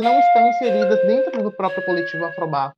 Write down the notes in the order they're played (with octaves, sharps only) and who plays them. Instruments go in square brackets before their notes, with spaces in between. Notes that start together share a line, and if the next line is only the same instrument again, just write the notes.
[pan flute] F5
C5
C#5